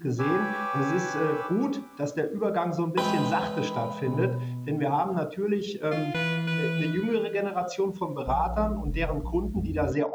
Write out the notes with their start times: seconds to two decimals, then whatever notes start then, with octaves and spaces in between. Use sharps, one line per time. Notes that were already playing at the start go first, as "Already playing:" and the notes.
0.19 G4 B4 C#5 G#5 D6 E6
2.98 E3 G#3 C4 B4 G5
4.07 B2
5.91 F4
6.15 E3 B4
6.47 B4
8.27 A#1
8.87 F1
9.23 A#1
9.56 F2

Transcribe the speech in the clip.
gesehen und es ist äh, gut, dass der Übergang so ein bisschen sachte stattfindet, denn wir haben natürlich ähm, eine, jüngere Generation von Beratern und deren Kunden, die da sehr